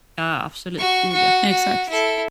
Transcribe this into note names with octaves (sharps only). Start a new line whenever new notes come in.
F#4 C#6
F#4
F#4
E4 A4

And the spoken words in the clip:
ja absolut. Gud ja. Exakt.